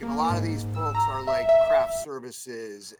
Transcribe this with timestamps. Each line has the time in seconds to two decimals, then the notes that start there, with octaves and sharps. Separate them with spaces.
0.03 A#3
0.30 G#2
0.75 E6
0.95 A#5
1.27 E5
1.49 E5